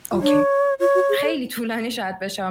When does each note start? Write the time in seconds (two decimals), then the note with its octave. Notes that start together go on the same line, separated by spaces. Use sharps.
0.12 F4
0.22 D4 C#5
0.80 F4 C#5
0.95 F#4
1.09 G#4
1.23 A4